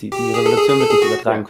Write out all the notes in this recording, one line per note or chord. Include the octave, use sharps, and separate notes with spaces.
G4
G#4
A4
G#4
G#4
A4
G#4
F#4